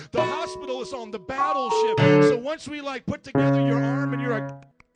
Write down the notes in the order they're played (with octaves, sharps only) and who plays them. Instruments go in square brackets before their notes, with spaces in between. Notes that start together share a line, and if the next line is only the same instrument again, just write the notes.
[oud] F#4 [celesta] D#5 B5
[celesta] G5 C#6
A4 A#5
[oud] D3 F#3
[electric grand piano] C#3